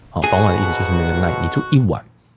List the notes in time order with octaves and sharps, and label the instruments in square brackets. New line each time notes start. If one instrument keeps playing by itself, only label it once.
[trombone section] B1 F2 B2 [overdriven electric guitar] F#4 [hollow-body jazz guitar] G#4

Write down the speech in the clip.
好，房晚的意思就是那个 night，你住一晚，